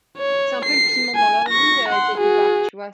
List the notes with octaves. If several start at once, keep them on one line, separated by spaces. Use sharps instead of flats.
C#5
C7
G#5
C#6 A#6
F#5 C6
F#4 G#4